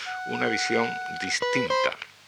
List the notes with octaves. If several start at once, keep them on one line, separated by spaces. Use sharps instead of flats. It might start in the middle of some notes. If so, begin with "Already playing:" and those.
F#5
B4
C5 B5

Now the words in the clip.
una visión distinta